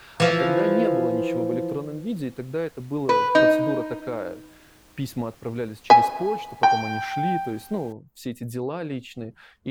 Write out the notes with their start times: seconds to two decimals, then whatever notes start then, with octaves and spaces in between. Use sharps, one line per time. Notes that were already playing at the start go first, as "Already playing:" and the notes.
0.20 E3 F3
3.09 B4
3.35 D#4
5.90 E5 G#5
6.63 G5